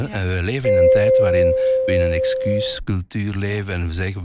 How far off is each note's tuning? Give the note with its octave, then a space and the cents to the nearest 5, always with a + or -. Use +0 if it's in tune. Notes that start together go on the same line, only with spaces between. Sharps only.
C5 -5